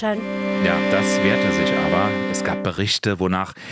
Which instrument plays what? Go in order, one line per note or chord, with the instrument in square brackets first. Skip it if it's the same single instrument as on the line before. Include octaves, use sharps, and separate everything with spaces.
[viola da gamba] G3 C4 D4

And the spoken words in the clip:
Ja, das wehrte sich aber. Es gab Berichte, wonach